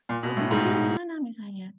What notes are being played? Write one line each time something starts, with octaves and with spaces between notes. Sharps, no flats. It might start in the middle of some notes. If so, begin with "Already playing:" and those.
A#2
B2
A2
G#2